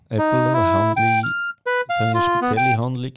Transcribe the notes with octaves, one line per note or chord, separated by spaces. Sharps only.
D#4
E4
G5
F6
B4
F5
F4
B3
G5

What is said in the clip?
Apple handle, dort habe ich eine spezielle Handlung.